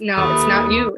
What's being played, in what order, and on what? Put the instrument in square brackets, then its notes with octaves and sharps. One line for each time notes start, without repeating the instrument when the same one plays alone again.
[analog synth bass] D#2 [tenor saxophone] A3 [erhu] B4 [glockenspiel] D#6